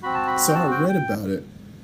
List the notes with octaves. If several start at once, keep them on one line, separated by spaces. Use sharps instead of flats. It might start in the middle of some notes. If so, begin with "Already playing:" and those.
C4 F#4 B5
A5
B5
G5
A5
G5
G5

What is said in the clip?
so I read about it.